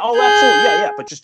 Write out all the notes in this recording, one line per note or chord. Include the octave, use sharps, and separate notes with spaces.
G#4 G6